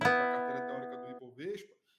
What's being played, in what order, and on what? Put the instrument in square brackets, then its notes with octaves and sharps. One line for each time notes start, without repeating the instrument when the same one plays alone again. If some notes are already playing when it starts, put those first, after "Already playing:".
[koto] B3 E4